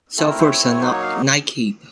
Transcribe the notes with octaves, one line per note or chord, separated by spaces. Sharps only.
A3 C4 E4 A4
A#4
C5
C#5
C#5
F#3 A#3 D#4 C5
C#5
F5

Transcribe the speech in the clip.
Salesforce、Nike、